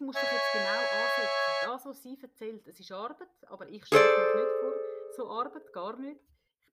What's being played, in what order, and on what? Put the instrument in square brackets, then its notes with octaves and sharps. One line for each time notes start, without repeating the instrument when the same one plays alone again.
[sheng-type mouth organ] C#5 E5 G#5 C#6
[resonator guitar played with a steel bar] G#4 A4 C5 D5